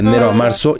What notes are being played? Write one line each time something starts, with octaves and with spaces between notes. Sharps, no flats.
C4
A#3
A#3
G3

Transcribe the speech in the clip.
enero a marzo